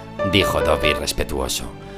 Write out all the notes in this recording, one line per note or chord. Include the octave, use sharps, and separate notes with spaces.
D5
D5
B4
D5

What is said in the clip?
dijo Dobby respetuoso.